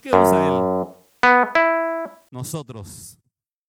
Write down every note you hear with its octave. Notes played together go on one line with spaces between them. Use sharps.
F#2
B3
E4